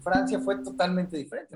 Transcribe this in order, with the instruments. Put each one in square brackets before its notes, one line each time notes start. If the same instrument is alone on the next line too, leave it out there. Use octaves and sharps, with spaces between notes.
[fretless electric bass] C4